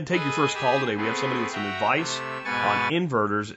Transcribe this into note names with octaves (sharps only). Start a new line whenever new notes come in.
G#4 A4 B4 D#5 G#5
G4 G#4 G#5 A5 B5
A3 B3 C4 G#4
F#4 E5 G5 A#5
C3 A3 E6
G#2 B2 B4 G#5 C#6 A6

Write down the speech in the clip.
and take your first call today. We have somebody with some advice on inverters